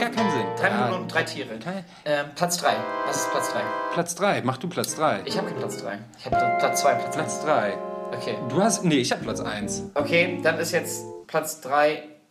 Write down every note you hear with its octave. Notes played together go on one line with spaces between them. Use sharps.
A#2 A#3 A4 D5 B5
D#4 E4 G4 B4 C5 C6
D#3 C5
B3
E3 G#3 A3 D4
C5
C3 G3 G#3 C4
F#5
F#3 G#3 F4 F5
A1 A2 C3 A#3 C#4
C#2 G#2 G3 A#3
A2 C#4 D4 F4
F4 A4 B4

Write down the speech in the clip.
gar keinen Sinn. Drei Minuten und drei Tiere. drei. Ähm, Platz 3. Was ist Platz 3? Platz 3, mach du Platz 3. Ich habe keinen Platz 3. Ich habe Platz 2, Platz 1. Platz 3. Okay. Du hast. Nee, ich habe Platz 1. Okay, dann ist jetzt Platz 3